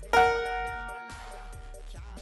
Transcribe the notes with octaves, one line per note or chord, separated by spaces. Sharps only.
A#4 F#5